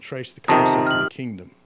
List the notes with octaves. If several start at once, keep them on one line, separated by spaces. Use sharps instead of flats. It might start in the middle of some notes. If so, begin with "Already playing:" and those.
F2 C3 D#3 A5 A#5 D#6
F6 F#7